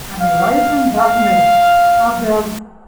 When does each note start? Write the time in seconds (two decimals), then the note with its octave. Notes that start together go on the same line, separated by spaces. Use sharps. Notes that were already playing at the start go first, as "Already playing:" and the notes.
0.21 F5
0.98 F5